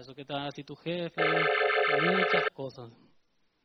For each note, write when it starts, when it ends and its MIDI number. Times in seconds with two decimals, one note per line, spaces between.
1.18 2.48 68
1.18 2.48 69
1.18 2.48 72
1.18 2.48 74
1.18 2.48 77
1.18 2.48 78